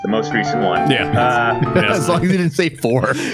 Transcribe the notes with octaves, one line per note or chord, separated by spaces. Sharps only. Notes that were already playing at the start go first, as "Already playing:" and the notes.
Already playing: G5
D3
D3 F#5
F5
F#3
F5
A3 G5
D3
A#2 A5
G#5
F#3
A5
A3 D#6
A#2 E6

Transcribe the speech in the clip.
The most recent one. Yeah. Uh, as long as you didn't say four.